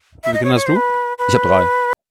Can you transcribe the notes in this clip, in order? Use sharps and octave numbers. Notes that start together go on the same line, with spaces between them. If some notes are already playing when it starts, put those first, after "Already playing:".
E5
D#5
C#5
C#5
C5
B4
B4